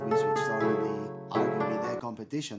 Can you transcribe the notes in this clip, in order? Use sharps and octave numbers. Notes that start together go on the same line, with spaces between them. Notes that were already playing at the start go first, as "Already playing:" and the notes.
Already playing: C#3 F#3 A3
A4
G#4
C#3 F#3 A3 E4
C#3 F#3 A3 E4
D4
F#4